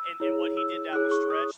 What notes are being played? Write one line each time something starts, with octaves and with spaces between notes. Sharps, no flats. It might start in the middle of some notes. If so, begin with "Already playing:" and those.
Already playing: E6
E4 G#4 C#5
E6
E4 G#4 C#5 F#6
C#6
D#6